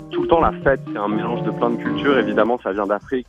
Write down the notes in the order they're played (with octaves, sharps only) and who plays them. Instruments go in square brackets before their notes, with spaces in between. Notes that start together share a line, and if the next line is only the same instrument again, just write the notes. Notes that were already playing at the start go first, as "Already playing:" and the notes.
Already playing: [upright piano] D#3 G3
[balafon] F4
F3
D3
D#4
[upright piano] D3 F3 [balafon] G3
[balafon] D#3
D4
[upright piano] D#3 G3 [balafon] D4
[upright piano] G#3 C4 [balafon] B3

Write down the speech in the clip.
Tout le temps, la fête, c'est un mélange de plein de cultures. Évidemment, ça vient d'Afrique.